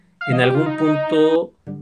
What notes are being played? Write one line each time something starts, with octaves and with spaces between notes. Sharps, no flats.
F5
D#5
G4
F4
D#4
D#4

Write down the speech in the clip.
en algún punto